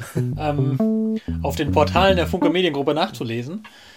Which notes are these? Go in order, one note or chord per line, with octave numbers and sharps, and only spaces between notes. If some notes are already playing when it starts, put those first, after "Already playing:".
B2
G1
C3
A3
E2
F#2
D#2
E2
D4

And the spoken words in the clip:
ähm, auf den Portalen der Funke Mediengruppe nachzulesen,